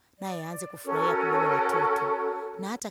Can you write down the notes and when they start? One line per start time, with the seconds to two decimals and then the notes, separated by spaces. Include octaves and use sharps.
0.21 D5
0.85 C#4 F#4 A4 A#4